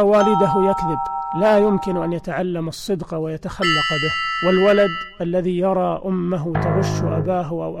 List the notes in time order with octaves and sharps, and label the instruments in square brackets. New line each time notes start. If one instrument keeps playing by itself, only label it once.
[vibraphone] G5 A#5 E6
[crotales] E6 A6 B6 C7 F7 F#7
[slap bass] G#1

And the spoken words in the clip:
والده يكذب لا يمكن أن يتعلم الصدق ويتخلق به والولد الذي يرى أمه تغش أباه أو